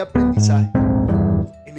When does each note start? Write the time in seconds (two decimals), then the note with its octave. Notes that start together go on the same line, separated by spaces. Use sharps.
0.15 D1 B3
0.37 G#2
0.75 D1 A#1 G#2 C4
1.08 D#1 E2 G2